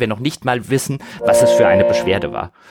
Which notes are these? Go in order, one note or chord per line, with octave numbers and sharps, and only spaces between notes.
F3 A#3 D5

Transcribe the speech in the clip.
wir noch nicht mal wissen, was es für eine Beschwerde war.